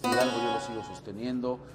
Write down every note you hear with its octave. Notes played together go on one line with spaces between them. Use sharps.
B3
F#4
C#4